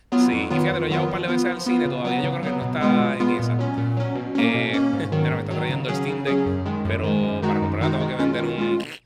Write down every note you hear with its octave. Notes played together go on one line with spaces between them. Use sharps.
F#3 B3 F4
F2
D#3 F#3 B3 F4
F2
D#3 F#3 B3 F4
F3
B3 F4
F3
B3 F4
C#3
F#3 B3
C#3
F#3 B3
B2
G#3 B3 F4
B2
G#3 B3 F4
A#2
F#3 C#4
A#2
F#3 C#4
B2
A#3 C#4
B2
A#3 C#4
G#2
D#3 F#3
G#2
D#3 F#3
C#3
F#3 C#4 G#4
C#3
F#3 C#4 G#4
F#2
D#3 G#3
F#2
D#3 G#3
F#2
D#3 G#3 D#4 F#4
F#2
D#3 G#3 D#4 F#4
D#3
G#3 C#4 F4
D#3
G#3 C#4 F4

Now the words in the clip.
Sí, y fíjate, lo llevo un par de veces al cine. Todavía yo creo que no está en esa. Eh, mira, me está trayendo el Steam Deck. Pero para comprarla tengo que vender un...